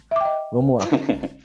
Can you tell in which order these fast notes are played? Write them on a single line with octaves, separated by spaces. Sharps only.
E5 D6 G5 D#5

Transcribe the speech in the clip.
Vamos lá.